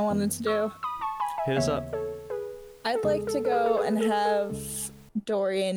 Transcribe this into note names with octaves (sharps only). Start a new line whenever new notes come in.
F#2 E3 B3
C#6 E6
B5 D#6
A5 C#6
G#5 B5
E5 G#5
D#2 C#3 E3 B3 C#5 E5
A4 C#5
G#4 B4
A4
E2 C#3 G#3 G#4
A4
A4
G#4 B4
A4
G#4 B4
A4
A4
C#2 C#3 G#3